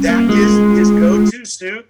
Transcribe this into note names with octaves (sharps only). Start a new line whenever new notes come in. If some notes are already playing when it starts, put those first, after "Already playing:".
Already playing: G3 C#4
A#3
G#3 F4
F4
F4